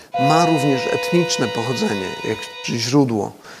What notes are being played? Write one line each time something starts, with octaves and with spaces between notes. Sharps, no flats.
B4 F5 A#5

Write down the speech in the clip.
ma również etniczne pochodzenie, jak, czy źródło.